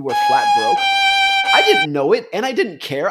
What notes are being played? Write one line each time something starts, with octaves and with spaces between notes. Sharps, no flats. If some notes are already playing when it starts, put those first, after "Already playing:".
G#5
G5
G5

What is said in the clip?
were flat broke, I didn't know it and I didn't care.